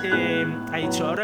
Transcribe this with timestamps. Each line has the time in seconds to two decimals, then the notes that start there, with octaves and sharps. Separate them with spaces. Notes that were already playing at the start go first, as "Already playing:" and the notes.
Already playing: A2 G#3 B3 F#6 G#6
0.12 A2 G#3 B3 F#6
0.81 A2 F#3 B3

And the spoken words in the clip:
eh, ha dicho, ahora